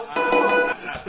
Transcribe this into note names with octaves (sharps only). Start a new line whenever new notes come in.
B4
B4
B4